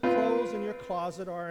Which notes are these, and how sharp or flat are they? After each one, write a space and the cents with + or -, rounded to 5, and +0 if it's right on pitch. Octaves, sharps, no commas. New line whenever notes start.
C4 -20 F4 +0 B4 +0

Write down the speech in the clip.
clothes in your closet are